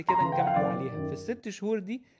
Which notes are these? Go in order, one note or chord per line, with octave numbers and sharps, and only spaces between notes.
A#5 C6
C#3 E3
G5
F#5
F5 G5
F#1 D5
F#2 D#3